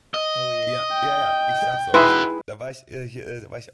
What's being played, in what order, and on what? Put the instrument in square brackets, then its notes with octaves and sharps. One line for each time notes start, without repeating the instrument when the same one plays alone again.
[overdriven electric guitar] D#5
[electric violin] G5
[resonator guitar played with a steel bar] G#3 D#4 E4 [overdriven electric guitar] F#4 E5 [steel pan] B4